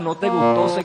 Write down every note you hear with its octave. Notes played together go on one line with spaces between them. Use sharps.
A#3
A#2
F3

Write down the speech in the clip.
no te gustó, sé